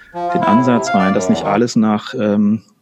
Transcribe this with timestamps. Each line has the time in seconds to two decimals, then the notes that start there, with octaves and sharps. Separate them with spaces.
0.14 F3
0.29 F4
0.41 E4
0.56 A2
0.73 C3
0.87 F5
0.99 D5
1.14 F#2
1.28 E2
1.42 D#3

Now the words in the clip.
den Ansatz rein, dass nicht alles nach ähm,